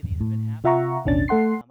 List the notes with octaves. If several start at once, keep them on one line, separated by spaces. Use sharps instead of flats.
A2
C3 F4 E5 F#5 A#5 C#6
A1 D#2 B2 C#4 D4 A6
A3 A4 F#5 C6 C7